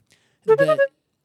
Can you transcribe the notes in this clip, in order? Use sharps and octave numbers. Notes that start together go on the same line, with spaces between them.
A4
C#5
D#5
C#5